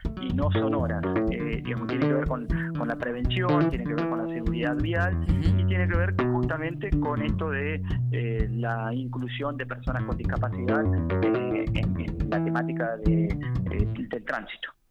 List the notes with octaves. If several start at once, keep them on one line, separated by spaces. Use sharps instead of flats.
A3
F#3
F#2
F#2
A2
E2
F#2
A2
F#3
D3
D3
B2
A2
B2
D3
D3
E3
D3
B2
B2
D3
E3
F#3
D3
E3
E3
D3
A2
F#2
E2
F#2
F#2
F#2
B2
D3
D3
B2
A2
F#2
B2
B2
B2
A2
E2
F#2
A2
F#2
A2
F#2
E2
F#2
A2
B2
A2
A2
E2
F#2
E2
E2
D3
E3
E3
D3
B2
F#2
E2
A2